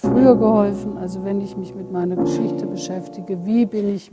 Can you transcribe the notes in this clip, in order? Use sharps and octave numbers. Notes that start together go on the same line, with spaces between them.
C2 B2 G#3 C#4 F4
D3 F3 A#3 C#4 F4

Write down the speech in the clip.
früher geholfen, also wenn ich mich mit meiner Geschichte beschäftige, wie bin ich